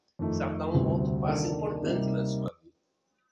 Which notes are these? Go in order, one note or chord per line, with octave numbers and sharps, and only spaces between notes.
F2 D#3 A3 D#4
D2 C3 G3 C4
D#3 A#3 D4 A4
C3 G3 A#3 D#4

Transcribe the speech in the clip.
precisava dar um outro passo importante na sua vida.